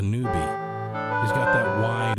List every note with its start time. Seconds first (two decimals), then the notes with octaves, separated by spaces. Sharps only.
0.24 A2 G4
0.59 A2
0.94 D4 A4
1.11 B4
1.28 F#3 B4
1.46 C5
1.63 C3 B4
1.98 C4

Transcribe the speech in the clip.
newbie. He's got that wide